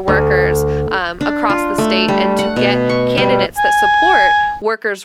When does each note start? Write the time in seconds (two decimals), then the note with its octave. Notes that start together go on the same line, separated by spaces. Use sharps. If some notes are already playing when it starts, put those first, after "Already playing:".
0.08 D2
1.21 D4
1.50 F4
1.78 A3
2.08 G3
2.39 F#5
2.56 B2
2.89 C#6
3.17 G3
3.58 G#5